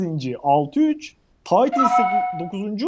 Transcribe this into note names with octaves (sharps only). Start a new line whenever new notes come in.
F5
E6
B5
F#5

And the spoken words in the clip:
6-3. Titans 8, 9.